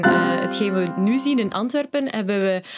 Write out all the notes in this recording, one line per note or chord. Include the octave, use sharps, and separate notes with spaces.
G3 C4 F4 F5 F#6 A6